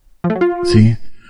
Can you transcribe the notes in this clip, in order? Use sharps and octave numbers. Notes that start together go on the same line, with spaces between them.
F3
A3
F#3
F4